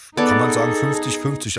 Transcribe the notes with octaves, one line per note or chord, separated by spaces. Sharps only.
B3 D#4 G#4 A4 D5